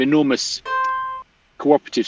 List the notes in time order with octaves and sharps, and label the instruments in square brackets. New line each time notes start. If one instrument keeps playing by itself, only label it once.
[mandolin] C5